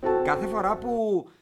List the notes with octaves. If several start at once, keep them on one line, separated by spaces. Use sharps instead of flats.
C4 F#4 A4 A5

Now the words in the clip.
κάθε φορά που